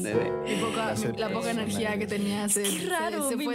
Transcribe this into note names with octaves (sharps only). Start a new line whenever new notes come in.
D2 E3 A#4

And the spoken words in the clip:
Mi poca- La mi- la poca energía que tenías se, Qué raro, se- se fue